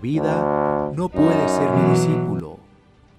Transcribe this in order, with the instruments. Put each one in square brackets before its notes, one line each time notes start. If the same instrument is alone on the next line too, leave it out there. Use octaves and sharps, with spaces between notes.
[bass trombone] D2
[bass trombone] F#2 [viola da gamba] D#4
[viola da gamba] B2 E3 F#3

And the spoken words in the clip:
vida, no puede ser mi discípulo.